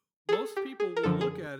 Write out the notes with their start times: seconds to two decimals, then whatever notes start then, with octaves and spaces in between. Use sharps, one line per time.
0.29 G#4
0.33 A4
0.57 G4
0.80 G#4
0.97 A#4
1.03 F#2 D3 F3 A4
1.21 G#4